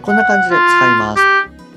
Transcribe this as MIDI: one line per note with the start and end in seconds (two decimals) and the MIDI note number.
0.08 0.45 78
0.51 1.08 65
1.16 1.39 67